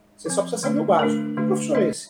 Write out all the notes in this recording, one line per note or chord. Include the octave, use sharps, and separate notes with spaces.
F3 C4
D3 A3 D4
D3 A3 D4 A#4
D3 A3 D4
D3 A3 D4 D#5